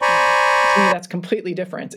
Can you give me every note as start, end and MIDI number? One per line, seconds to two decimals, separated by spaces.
0.02 0.92 72
0.02 0.92 74
0.02 0.92 80
0.02 0.92 82
0.02 0.92 83
0.02 0.92 85